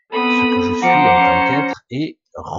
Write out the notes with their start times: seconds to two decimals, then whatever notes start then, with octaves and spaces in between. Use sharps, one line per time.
0.12 B3 C4 A4 B5 D#6
0.82 F3 C5 F#5 A#5 D6 C#7
1.17 C#4 C#7